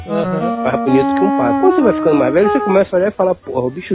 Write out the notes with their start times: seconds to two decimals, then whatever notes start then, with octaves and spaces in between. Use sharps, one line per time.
0.09 G#3
0.24 F#3
0.40 A#3
0.56 A#3
0.71 A#3
0.87 C#4
1.69 F#4
1.80 D#4
2.43 G#4
2.59 G#4